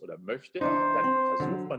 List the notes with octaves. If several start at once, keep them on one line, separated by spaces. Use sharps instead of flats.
E3 D4 D#4 C5
C4
D3 F#3